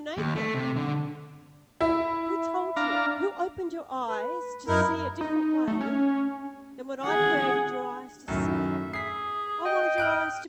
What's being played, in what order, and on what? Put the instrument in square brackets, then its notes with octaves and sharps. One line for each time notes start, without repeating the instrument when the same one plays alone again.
[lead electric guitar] D#2
A3
C3
D3
[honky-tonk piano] E4
[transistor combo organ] D4 F5 A#5
[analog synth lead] B4
[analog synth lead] F#2 [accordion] D#4 E4 A#4
[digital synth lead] D#4
A3
C#4
[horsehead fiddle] G#4 F#5
[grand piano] F#2 A2 D#3 [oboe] E5
[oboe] G#4 [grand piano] B6 C7
[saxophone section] D#5 [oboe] G5
[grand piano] F6 F#6 D7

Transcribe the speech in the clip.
naked? Who told you? Who opened your eyes to see a different way than what I created your eyes to see? I wanted your eyes to